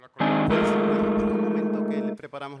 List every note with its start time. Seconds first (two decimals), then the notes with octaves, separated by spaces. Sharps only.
0.20 D#3 G#3 C4 D4 D#4 G#5
0.50 G#3 A3 D#4 F4 G#4 A#4